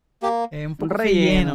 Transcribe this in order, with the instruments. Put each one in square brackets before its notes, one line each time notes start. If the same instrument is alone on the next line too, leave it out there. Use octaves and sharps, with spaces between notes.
[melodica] A#3 G4